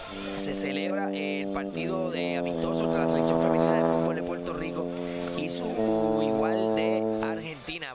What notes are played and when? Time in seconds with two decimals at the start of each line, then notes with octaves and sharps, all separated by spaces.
0.10 G2
1.72 E2
2.13 F2
2.53 E2
4.15 F2
5.76 A2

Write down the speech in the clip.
se celebra el partido de amistoso entre la selección femenina de fútbol de Puerto Rico y su igual de Argentina.